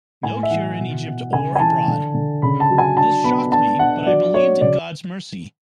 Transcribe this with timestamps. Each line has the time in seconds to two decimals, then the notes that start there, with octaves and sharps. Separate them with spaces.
0.23 A2 G#5
0.43 E5
0.50 E3 F#5
0.78 B2
1.06 B2
1.33 C#3 G#5
1.55 G#5
1.59 E3 A5
1.88 D3
2.14 D3
2.42 C#3 B5
2.60 A5
2.70 F#3
2.78 G#5
2.97 D4 A5
3.24 B3 B5
3.51 D4 A5
3.79 D4 F#5
4.06 F#3 D5
4.34 F#3 C#5
4.61 C#3 D5